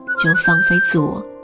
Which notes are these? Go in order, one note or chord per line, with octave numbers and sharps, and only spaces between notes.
F#6
F6
G#6
F#6
G6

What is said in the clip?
就放飞自我。